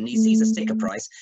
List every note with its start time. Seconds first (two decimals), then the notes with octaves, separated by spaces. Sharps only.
0.14 A3
0.57 A3